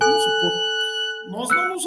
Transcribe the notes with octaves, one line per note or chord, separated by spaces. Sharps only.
A4 G#5 F#6
E6 F#6 C#7